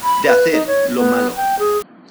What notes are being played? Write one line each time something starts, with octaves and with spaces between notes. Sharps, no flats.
B5
B4
D#4
C#5
B3
G5
G#4